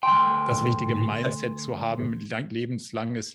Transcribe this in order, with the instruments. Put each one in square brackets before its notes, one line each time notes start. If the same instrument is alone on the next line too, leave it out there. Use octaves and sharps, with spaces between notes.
[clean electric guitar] D2 G5 [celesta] C6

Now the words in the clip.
das richtige Mindset zu haben, lebenslanges